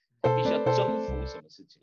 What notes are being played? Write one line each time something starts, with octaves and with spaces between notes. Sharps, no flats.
B2 A4 C5
A3 C4 B4 D5
B2 A4 C5
A3 C4
C2